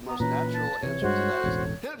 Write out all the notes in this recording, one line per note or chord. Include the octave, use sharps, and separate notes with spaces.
B3 A#5
A#2 E3 C#4 B4 A#5
A5
C3 E3 C#5
G2 G#3 F#4 C5
E1 A1 A2 C#5